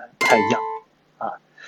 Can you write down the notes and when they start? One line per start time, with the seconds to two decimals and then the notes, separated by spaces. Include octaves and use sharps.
0.21 C6
0.25 B5
0.30 A4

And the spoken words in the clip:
不太一样啊，